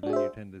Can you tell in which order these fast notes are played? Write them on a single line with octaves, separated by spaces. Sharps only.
D4 F#4 G#4 E5 C5